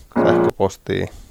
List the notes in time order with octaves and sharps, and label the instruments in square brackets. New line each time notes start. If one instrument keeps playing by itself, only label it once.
[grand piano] A#1 A#2 G#3 C#4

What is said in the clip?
sähköpostiin,